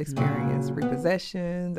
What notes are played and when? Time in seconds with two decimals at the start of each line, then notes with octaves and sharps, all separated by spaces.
0.16 A#2 C#3 F#3
0.82 B3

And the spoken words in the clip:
experienced mm. repossessions.